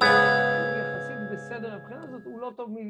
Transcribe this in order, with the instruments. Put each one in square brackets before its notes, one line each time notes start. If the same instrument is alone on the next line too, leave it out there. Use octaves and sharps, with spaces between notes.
[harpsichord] G#2 C#3 [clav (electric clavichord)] B3 [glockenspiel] E6 G#6